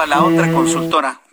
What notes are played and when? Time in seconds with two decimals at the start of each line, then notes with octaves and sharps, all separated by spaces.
0.14 E3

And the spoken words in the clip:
a la otra consultora,